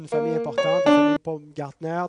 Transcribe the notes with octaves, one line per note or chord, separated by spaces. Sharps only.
A#3
C#5
D4